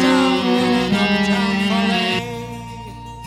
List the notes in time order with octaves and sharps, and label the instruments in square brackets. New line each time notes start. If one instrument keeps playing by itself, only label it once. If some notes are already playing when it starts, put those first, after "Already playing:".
Already playing: [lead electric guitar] F#3 [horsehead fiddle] C4
[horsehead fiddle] B3
[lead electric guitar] G3 [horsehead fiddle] G#3
[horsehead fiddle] A3
[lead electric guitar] F#3